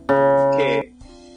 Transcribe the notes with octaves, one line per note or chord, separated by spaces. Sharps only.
C#3